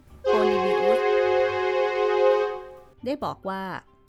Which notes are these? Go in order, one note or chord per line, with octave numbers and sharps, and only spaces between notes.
F#4 G#4 C5